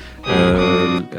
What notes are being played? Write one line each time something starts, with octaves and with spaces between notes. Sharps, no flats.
G#2 B2 G4 G#4 D#6
G2 C4 D4 F#4 D6 D#6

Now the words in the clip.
euh,